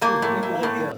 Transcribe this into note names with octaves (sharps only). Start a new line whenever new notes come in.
A2 A#3
A2
A2
A2